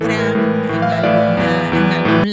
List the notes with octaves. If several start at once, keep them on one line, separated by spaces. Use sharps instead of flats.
A2 E3 A4
A#4
A2 E3
A2 E3
F5
E5
A2 E3 D5
E2 E3
E2 E3
A2 E3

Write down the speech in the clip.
tram, en alguna, en algún